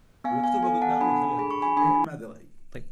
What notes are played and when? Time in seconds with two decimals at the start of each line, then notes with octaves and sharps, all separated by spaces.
0.24 B3 F5 G#5
0.44 F5 G#5
0.63 A4 F5 G#5
0.82 F#5 A5
1.00 D4 G#5 B5
1.39 G#4 B5
1.51 C#6
1.62 G#5 B5
1.77 D4 G#5 B5